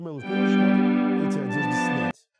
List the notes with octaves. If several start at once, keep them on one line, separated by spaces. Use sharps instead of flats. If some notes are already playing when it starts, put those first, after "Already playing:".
G3 B3 D4 G5
F3 B3 D4 A5